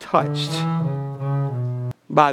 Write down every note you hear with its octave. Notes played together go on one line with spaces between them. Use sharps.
D3
E3
C#3
C#3
B2